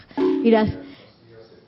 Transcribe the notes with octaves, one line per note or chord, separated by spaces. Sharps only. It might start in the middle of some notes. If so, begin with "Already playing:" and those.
C#4 D#4 F#4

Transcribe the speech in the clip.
y las